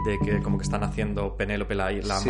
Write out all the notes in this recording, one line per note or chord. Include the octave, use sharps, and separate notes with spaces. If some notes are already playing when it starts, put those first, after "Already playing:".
Already playing: D#2 B5
D3 G3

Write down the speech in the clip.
de que como que están haciendo Penélope la, la Sí.